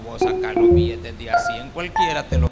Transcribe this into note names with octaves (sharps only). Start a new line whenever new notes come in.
F#4
F4
E2
F5
A5
D#2